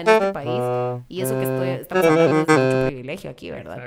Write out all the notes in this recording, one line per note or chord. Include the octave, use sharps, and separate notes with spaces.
A3
G3
B2
C3
F#3
E3
D#3
E3
C3
D#3
D#3
C3